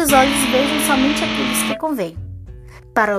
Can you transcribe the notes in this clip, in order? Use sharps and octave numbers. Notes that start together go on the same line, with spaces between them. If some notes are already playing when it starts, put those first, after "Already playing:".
A3 D#4